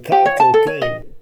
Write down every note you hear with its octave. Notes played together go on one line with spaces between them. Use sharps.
G4
C#5
A5
A4
C#5
D#5